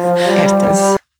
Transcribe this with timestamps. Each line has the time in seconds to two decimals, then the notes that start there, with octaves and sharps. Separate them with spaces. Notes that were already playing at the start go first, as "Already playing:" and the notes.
Already playing: F3
0.27 G3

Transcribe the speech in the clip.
Értem. Ez